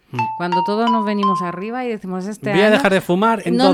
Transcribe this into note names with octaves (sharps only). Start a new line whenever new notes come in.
A5
A#5
B5
C6